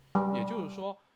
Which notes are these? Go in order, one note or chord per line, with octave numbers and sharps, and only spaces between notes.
G3